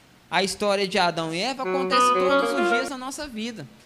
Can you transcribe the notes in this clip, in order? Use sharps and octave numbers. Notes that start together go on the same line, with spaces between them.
F#3
B3
F#3
C#4
A#3
F4
A#4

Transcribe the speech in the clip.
a história de Adão e Eva acontece todos os dias na nossa vida,